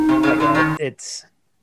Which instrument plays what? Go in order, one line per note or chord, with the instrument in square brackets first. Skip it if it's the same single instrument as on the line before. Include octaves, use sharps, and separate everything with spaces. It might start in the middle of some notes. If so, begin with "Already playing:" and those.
Already playing: [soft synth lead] D#4
[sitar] C3
C#3
D3
D#3